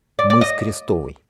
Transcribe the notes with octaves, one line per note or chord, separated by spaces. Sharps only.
D5
D5
D#5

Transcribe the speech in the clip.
мыс Крестовый.